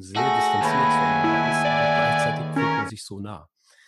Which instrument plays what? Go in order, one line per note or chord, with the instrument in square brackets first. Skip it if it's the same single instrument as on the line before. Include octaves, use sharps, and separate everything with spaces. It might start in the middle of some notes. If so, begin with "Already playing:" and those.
[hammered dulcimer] A3 G#4 [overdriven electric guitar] F#4 [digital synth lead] A#6
[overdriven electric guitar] D#2 [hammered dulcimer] B4 C#5 [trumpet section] E5 F#5 G#5
[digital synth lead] E4
D5
[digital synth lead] C#4 [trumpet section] A#4